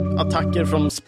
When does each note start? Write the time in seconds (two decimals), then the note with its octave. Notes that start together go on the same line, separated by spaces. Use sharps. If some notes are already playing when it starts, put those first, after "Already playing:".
Already playing: F#2 D3 F#3 D5
0.38 F#2 D3 F#3